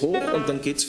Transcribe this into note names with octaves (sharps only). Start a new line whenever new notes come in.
F#4
C#4
D#4
A3